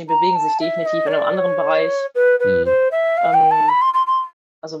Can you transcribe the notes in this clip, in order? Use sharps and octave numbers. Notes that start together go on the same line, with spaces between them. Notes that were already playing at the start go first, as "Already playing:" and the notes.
A#5
A5
E5
D#5
C#5
D5
C#5
B4
B4
C5
E5
F5
G5
A5
B5
C6
C6
C6